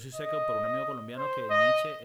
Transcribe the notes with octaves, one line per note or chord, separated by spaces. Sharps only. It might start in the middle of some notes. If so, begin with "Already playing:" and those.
D#5
C5
D#5